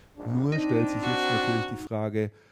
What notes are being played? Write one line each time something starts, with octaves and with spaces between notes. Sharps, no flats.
A#1 G#2 D4
C4 D4 D#4
F#4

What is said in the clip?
Nur stellt sich jetzt natürlich die Frage,